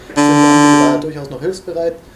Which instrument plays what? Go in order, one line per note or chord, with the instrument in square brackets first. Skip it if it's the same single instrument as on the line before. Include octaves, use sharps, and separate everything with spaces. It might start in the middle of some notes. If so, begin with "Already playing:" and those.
[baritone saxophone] D3